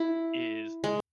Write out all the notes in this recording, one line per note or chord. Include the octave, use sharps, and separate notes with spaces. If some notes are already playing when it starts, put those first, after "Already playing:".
Already playing: E4
G#3